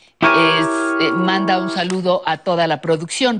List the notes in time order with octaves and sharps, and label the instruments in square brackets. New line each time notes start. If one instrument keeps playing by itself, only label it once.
[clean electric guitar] E4 G4 A#4 C#5 G#5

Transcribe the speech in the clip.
Eh, manda un saludo a toda la producción.